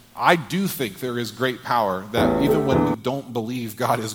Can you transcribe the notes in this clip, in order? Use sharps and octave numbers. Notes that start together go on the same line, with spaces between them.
A1 E2
A3 G4
E2 D3 E3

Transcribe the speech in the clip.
I do think there is great power that even when we don't believe God is